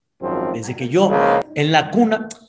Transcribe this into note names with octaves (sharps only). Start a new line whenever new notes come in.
G#1 F#2 F3 C4
C#2 C#3 F3 A#3